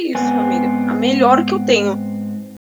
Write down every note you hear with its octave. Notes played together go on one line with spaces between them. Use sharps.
G#2 B3 C4 G#5